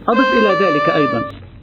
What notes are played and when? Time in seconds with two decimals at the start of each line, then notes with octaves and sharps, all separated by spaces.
0.14 C5
0.49 D5